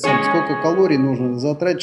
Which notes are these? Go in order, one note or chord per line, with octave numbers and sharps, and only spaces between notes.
G#3 C#4 G#4 C#5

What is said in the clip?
сам, сколько калорий нужно затратить,